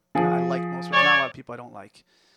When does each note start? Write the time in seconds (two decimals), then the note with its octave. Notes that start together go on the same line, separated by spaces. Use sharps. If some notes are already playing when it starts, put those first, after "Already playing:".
0.15 F3 G#4
0.92 C#5 D5